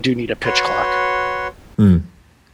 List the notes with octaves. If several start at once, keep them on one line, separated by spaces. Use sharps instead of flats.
F#4 B4 C#5 C6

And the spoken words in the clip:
do need a pitch clock. Mm.